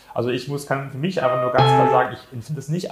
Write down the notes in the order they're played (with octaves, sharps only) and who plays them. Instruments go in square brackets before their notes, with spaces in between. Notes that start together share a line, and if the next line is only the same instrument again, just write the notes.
[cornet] D#5
[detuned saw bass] C3 [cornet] A4 [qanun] G#5